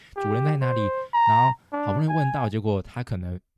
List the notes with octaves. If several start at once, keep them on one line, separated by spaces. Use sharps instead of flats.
G4
C5
A#5
D4
G#5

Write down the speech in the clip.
主人在哪里？然后好不容易问到，结果他可能。